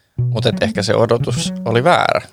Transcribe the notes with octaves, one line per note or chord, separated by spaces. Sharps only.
B2
F#3
A3
F#3
C#3
B2
E3
F#3